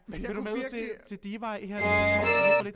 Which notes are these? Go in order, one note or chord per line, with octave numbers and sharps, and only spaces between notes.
F#2 G#3 C7
A#4 D5 E6